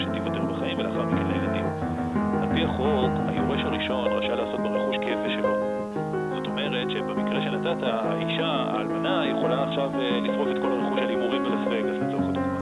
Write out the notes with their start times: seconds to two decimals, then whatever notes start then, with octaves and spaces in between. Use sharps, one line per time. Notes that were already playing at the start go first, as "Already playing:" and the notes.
Already playing: F#2 E3 C4
0.08 A3
0.25 E3
0.43 F#2
0.60 C4
0.77 A3
0.95 E3
1.12 F#2
1.30 C4
1.46 A3
1.64 D#3
1.82 E2
1.98 E2
2.15 G#3
2.33 D#3
2.51 E2
2.68 E2
2.85 G#3
3.02 D#3
3.19 E2
3.37 E2
3.54 G#3
3.71 D#4
3.89 G#3
4.06 C5
4.24 G#4
4.41 D#4
4.58 G#3
4.75 C5
4.93 G#4
5.10 D#4
5.27 G#3
5.44 C5
5.62 G#4
5.79 G#3
5.96 D#3
6.13 F#4
6.31 C4
6.47 G#3
6.65 D#3
6.82 F#4
7.00 C4
7.17 G#3
7.35 D#3
7.52 F#4
7.69 C4
7.86 A3
8.04 E3
8.21 E3
8.38 C#4
8.55 A3
8.73 E3
8.89 E3
9.07 C#4
9.25 A3
9.42 E3
9.59 E3
9.76 C#4
9.93 C#4
10.10 G#3
10.28 C5
10.45 F#4
10.63 C#4
10.81 G#3
10.97 C5
11.15 F#4
11.32 C#4
11.49 G#3
11.66 C5
11.83 F#4
12.01 C#3
12.19 F#2
12.36 C4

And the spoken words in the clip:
שתיוותר בחיים, ולאחר מכן לילדים. על פי החוק, היורש הראשון רשאי לעשות ברכוש כבש שלו. זאת אומרת שבמקרה שנתת, האישה, האלמנה, יכולה עכשיו אה, לשרוף את כל הרכוש על הימורים בלס וגאס לצורך הדוגמה.